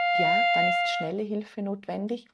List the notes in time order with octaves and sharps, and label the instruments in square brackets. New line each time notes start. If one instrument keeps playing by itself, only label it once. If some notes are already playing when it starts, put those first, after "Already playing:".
Already playing: [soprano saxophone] F5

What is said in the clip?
Ja, dann ist schnelle Hilfe notwendig.